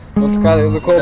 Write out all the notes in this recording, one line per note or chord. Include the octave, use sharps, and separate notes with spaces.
G#3
G#2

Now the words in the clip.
Но така да е, за кой Да.